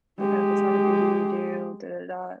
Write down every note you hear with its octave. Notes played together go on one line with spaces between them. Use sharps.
G#3 G4